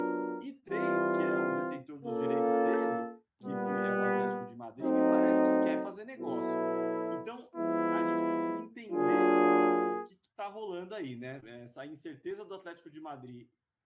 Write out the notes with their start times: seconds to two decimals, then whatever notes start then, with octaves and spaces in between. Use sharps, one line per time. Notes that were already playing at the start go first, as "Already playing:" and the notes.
Already playing: F#3 B3 D4 F4 A#4
0.68 E3 G3 C4 F4
2.05 A#3 C#4 F4 A4
3.41 A#2 G3 B3
4.79 F#3 A3 C4 D#4
6.16 B2 F#3 B3 E4 A4
7.54 F3 G#3 B3 E4
8.90 F#3 A#3 D4 F4 G#4